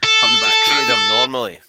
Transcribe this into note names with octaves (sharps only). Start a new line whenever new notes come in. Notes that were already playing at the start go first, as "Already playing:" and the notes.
A4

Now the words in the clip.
having a. Just treated him normally.